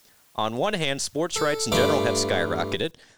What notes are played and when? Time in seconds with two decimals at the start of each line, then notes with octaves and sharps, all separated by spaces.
1.36 A4
1.72 G2 A3 F4 F5 B5 D6